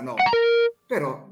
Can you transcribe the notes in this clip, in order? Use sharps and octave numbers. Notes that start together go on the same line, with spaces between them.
F#5
A#5
A#4